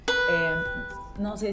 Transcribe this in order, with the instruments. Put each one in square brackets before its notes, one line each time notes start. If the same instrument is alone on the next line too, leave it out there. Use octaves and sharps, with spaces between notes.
[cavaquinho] B4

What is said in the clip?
Em, no sé